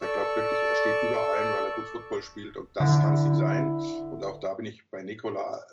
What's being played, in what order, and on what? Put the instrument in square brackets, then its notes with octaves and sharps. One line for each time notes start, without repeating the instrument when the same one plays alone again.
[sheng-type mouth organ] A4 D5 C#6 E6
[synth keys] D3 [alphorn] E4